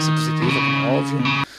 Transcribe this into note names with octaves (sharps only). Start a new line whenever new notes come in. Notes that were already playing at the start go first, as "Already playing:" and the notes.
Already playing: D#3
B2
C#3
B2
C#3